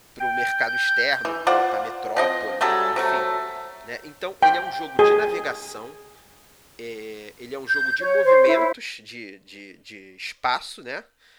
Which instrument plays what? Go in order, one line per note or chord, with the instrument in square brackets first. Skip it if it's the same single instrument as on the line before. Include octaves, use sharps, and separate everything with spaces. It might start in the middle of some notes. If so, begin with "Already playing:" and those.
[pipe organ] G5
G6
[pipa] E3
F4 C5 D5 F#5
F3 C4 D#5
F#3 G3 G#4 A4
C3 F#3 A3
[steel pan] G5
G#4
[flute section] G6
C#5
C5
E4